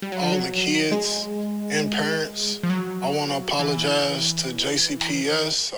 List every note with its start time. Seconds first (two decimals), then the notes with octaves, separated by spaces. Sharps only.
0.02 G3
0.12 F#3
0.22 F3
0.32 F#3
0.91 G#3
2.63 F3
2.70 F#3
3.59 E3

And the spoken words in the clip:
all the kids and parents. I want to apologize to JCPS.